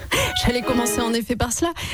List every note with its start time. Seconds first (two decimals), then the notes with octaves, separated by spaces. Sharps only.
0.15 F#5
0.60 A3 E4 G#4 D#5